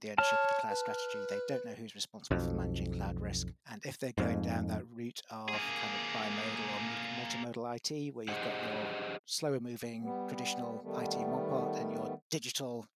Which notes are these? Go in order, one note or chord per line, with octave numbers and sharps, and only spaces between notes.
C#5 A5 F6
B4
B1 F2
F2 G#2
A#3 G#4
G4 G#4 C5 D#5 F#5
G3 B3
D#3 G3 A3 B3